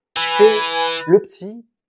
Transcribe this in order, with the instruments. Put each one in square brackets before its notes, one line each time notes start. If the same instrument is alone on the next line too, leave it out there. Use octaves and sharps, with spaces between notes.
[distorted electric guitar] E3 [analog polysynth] B4 [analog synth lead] G#5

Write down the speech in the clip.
c'est le petit,